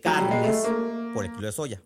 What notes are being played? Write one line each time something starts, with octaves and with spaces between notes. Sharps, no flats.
F#3
G3
G#3
A3
A#3